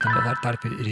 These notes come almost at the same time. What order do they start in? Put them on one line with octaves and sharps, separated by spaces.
G6 F#6 B5 A6 E6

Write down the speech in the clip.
tame tarpe ir